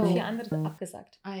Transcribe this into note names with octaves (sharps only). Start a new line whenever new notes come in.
F3
D#3